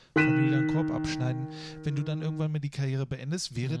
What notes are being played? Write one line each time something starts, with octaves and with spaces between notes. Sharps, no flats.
D#3 F#6 B6 D#7 E7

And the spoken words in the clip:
von Julian Korb abschneiden. Wenn du dann irgendwann mal die Karriere beendest, wäre mhm.